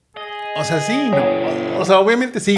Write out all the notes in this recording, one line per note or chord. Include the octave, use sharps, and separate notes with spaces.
G#4 D#5
G1 B2 G4 C#5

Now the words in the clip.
O sea, sí no. O, sea, obviamente sí.